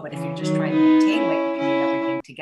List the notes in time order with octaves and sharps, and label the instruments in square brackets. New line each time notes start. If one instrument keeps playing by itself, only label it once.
[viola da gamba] C#3 E3
D#3 F#3
B3 D#4
C#4 E4
C#4 E4